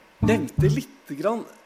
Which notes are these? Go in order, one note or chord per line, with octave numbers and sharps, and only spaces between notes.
A2 A3 D4
D2 D3 C4